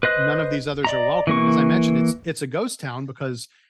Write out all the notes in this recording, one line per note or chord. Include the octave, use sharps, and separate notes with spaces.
B4 C5 D#5 F#6
D5 D#5 A#5
E3 A#3 C#6